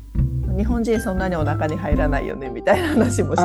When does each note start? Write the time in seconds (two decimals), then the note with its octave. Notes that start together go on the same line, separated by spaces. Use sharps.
0.15 C2 B2
0.68 A3 D4
1.17 D#3
1.39 G#2
1.92 F#1 C4